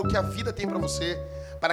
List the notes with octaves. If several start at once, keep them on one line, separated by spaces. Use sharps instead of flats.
C#2 G2 E6
G3 E4
D2 C#5